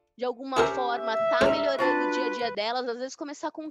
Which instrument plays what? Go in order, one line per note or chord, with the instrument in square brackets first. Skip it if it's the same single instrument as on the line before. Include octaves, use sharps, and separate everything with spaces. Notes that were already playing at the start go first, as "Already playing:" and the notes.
[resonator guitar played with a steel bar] C#4 G4 C5 [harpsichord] E4 A4 A#4
[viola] E5
[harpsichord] G#2 C#4 C5 [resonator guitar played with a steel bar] G3 A#5
[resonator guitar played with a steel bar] D4 F4 F#4 [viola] B4